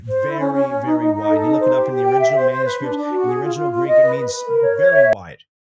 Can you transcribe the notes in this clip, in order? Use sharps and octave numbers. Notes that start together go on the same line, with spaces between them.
C5
E4
C#4
C#4
C#4
D#4
D#4
D#4
A4
D#4
C5
G4
G4
G5
E5
C5
C5
B4
D4
D4
F#4
G#4
F4
F4
F4
D#5
B4
B4
B4
A#4
C#5
C#5
E5